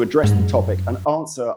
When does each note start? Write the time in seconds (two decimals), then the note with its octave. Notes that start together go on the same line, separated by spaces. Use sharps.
0.24 G#2
0.35 F#2